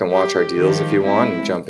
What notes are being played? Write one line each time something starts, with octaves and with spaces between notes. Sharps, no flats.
G4
D#3 F3 G4
G#3 C4 E4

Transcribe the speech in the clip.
and watch our deals if you want, and jump